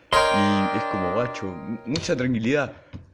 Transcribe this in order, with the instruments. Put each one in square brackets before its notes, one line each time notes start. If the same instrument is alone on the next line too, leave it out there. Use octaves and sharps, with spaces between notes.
[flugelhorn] D4 [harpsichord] A#4 C#5 F5 [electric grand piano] D#5 [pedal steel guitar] G5 C6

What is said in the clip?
y es como, bacho, mucha tranquilidad.